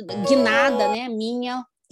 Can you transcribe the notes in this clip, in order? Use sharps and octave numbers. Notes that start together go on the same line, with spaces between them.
A#2
C#5
E4
C#4
B3
G#5